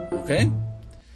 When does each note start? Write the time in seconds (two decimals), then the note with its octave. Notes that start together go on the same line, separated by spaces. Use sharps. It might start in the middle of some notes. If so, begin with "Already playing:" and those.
Already playing: F3 E5
0.12 F3
0.38 A2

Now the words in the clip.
Okay?